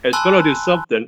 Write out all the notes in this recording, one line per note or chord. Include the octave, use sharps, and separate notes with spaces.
G#5 A5 B5 C6 E6 F#6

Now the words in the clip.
It's going to do something.